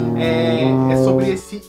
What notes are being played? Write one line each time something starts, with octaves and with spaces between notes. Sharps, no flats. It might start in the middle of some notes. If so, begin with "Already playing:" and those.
Already playing: F#2 A#2 D#3
C3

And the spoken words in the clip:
é, é sobre esse